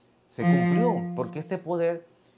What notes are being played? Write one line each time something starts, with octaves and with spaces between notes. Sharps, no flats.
F3